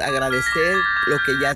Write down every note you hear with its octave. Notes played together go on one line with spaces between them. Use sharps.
D6 G#6
F6 B6
A#6
D6
A6
D6 G#6
G6
D6 G#6
F6 G6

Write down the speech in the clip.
agradecer lo que ya